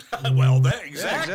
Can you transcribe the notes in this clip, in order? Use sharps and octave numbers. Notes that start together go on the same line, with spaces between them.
C3